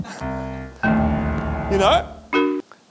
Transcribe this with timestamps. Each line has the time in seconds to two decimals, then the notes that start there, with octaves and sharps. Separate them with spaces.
0.21 C2
0.83 D1 A#1 D#2 A3
2.33 D4 F#4 A#4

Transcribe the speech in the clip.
you know?